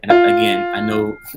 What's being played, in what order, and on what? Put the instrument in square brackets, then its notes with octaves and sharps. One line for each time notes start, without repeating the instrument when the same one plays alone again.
[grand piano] F4